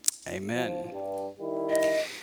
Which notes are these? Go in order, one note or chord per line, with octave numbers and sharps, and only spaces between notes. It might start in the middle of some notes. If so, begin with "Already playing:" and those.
F3
G2
D#3 G3 E4
D#5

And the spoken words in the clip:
amen.